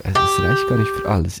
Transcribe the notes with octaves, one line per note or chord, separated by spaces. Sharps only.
G4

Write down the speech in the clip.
es reicht gar nicht für alles.